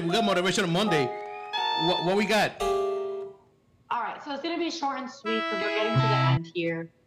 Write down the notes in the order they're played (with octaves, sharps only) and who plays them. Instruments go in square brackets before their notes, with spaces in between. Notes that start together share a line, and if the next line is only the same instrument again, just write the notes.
[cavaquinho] F5
[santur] G#4 D#5 F#5
[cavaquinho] F#4 A#4 [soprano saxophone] A5
[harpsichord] A3 G4 G#4 D5 E5 F5
[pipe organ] E4 E5
[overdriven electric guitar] G#4
C3 A5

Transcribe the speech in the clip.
We got motivation on Monday. What, what we got? all right. So it's gonna be short and sweet because we're getting to the end here.